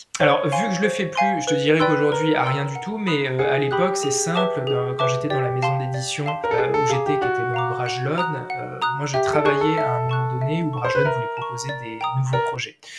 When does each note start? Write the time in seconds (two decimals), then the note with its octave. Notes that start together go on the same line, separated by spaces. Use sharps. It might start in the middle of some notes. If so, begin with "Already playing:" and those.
0.20 C5 C#5
0.52 F5 G#5 C6
0.84 C5
1.15 F5 G#5 C6
1.47 B4
1.79 B4 D5 G5 C6 E6
2.12 A#4 B4
2.43 D5 G5 C6 E6
2.75 F#5
3.07 B5 D#6 F#6
3.39 G#4 F#5
3.71 G4 B5 D#6 F#6
4.03 G#4
4.35 B4 E5 A5 D6
4.67 G#4
4.99 B4 E5 A5 D6
5.30 G4 D5
5.62 F5 A5 C6
5.94 D5
6.26 F5 A5 C6
6.44 A#4
6.51 A4
6.58 G#4 D5
6.74 A4
6.90 G#4 F5 A#5 D6
7.06 G4
7.22 F#4 D5
7.54 F5 A#5 D6
7.86 F#5
8.18 A#5 D#6 F#6
8.50 F#5
8.82 A#5 D#6 F#6
9.14 G4 E5
9.33 A4
9.45 G#4 A5 C#6 F#6
9.61 A4
9.78 E5
10.09 A5 C#6 F#6
10.41 E5
10.73 A5 C#6
10.85 C5
10.95 B4
11.05 A#4 E5
11.37 A5 C#6
11.69 D5
12.01 G5 A#5 D#6
12.33 A#4 D5